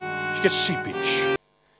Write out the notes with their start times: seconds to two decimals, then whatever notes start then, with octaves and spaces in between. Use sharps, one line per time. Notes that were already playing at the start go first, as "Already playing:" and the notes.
Already playing: G2 D#3 G#3 F#4
0.91 D#2 C#3 F3 A#3 G4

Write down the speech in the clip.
You get seepage.